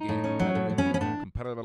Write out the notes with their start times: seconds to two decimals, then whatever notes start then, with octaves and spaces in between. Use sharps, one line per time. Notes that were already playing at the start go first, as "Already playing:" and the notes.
Already playing: D#4
0.09 A2
0.24 C#4
0.39 F#3
0.55 A2
0.70 F#3
0.78 C#4
0.86 B3
0.94 C#4
1.01 A2 D4